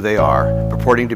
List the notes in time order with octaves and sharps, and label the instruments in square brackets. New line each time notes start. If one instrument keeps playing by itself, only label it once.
[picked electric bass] A1 [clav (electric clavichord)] C#5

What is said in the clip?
they are, purporting to